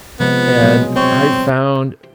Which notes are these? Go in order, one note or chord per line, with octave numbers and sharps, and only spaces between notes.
C3 F3 G#3 B3
B2 F#3 G#3
C4 C5 C#5